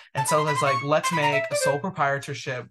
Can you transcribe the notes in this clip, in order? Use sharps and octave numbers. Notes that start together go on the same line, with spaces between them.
A5
B5
C6
B5
C6
C#6
C6
B5
A#5
E5
D5
C5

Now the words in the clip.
And so it's like, let's make a sole proprietorship.